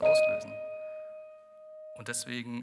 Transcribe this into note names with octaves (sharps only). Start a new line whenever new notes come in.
D#5 D#7